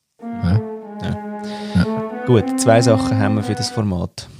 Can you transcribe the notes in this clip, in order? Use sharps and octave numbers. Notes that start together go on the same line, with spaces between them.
A#3
A3
G#3
A3
B3
C4
B3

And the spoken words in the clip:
bisschen. Ja. Ja. Ja. Gut, zwei Sachen haben wir für das Format.